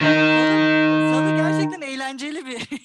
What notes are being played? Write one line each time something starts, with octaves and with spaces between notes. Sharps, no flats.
D#3 D#4